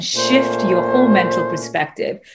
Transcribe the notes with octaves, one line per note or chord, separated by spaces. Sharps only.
A#2 A3 C#4 C5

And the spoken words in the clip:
shift your whole mental perspective